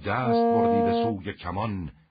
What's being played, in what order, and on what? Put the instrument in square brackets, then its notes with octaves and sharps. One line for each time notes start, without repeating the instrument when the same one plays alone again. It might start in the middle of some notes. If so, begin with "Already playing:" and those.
[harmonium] A#3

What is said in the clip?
دست بردی به سوی کمان